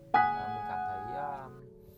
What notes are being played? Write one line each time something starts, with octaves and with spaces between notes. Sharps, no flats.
F#5 G#5 D#6 F#6 B6